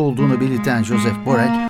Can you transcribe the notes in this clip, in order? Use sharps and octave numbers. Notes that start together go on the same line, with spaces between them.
G#3
G#3
G#3
A#3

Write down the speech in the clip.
olduğunu belirten Joseph Borrell,